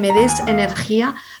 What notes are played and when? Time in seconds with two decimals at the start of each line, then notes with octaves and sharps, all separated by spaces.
0.10 A#5
0.17 D#2
0.29 G#5
0.42 D#2
0.47 F5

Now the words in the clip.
me des energía